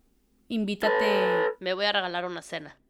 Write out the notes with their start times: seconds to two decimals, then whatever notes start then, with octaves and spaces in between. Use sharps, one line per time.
0.83 A4 B4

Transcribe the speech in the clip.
Invítate. Me voy a regalar una cena.